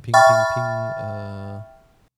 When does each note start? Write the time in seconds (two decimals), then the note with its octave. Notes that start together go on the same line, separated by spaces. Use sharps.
0.14 E5 G5 B5 C#6 F6 A6